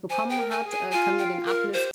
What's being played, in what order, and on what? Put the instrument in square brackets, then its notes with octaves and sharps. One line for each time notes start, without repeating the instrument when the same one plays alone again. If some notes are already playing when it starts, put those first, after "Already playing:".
[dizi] C5 [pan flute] G#5
[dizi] G#4 [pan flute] G5
[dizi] A#4
[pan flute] G#5
[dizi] G#4
[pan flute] G#5
[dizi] F4 [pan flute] G#5
[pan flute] G5
[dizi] F4
[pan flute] A#4
[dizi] G4 [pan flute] C5